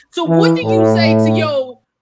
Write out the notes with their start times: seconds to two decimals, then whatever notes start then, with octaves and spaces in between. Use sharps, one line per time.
0.27 E3
0.64 A2